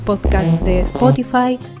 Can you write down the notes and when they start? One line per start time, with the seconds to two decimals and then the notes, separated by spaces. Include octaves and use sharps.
0.25 C2
0.39 E3
0.61 F1
0.95 C#3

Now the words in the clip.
podcasts de Spotify,